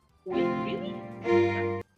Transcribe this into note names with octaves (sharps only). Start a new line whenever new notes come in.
D2 C3 F3 C4 F4
A#2 G3
G2 G3 F4 A#4